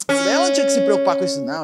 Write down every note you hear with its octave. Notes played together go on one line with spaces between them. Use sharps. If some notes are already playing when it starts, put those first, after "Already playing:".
C#4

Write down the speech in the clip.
Isso daí ela não tinha que se preocupar com isso, não.